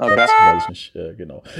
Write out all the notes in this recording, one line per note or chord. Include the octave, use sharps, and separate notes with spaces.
D#5
F5
A4